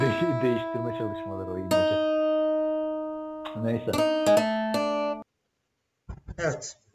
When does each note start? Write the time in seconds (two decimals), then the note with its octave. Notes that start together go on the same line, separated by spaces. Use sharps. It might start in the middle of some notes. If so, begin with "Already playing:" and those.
Already playing: E4
1.71 D#4
3.93 D4
3.98 D#4
4.26 G#3
4.37 A3
4.74 D4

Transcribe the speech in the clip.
De- değiştirme çalışmaları o imajı. Neyse. Evet.